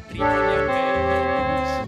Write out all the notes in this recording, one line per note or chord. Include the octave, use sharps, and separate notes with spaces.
D4 G4 A4 C#5
C4 G4